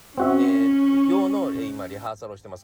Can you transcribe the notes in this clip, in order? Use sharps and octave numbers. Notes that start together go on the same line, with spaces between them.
C4 C#4 F#4 E5